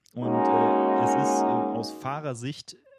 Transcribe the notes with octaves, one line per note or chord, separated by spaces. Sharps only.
G#3 A#3 C#4 D#4 F#4